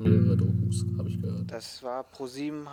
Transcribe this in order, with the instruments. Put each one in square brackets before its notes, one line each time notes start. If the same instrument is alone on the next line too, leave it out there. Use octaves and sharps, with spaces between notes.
[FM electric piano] G2 A#2 F3